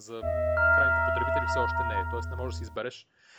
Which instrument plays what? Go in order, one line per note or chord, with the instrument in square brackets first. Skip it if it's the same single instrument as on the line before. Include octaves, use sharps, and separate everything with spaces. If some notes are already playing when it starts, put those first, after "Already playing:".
[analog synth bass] E2 [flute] D#5 [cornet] E5
[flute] A#5 [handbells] F6